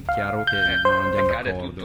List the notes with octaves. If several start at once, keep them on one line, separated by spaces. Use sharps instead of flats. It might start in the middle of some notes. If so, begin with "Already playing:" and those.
F5
G6
C5